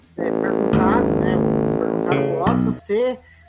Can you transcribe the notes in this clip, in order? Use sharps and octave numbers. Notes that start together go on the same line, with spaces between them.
A1
G1 D2
C#3
B1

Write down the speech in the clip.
é, perguntado, né, ou perguntaram para o Watson se